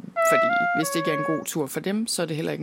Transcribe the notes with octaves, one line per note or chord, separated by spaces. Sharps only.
E5
F5
C#5